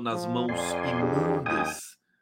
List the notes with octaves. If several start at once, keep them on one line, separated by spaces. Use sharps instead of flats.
F3
F2 D5 G#5 C6
D4 G4 G#4
D#2 G5 G#5 D#6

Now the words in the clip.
nas mãos imundas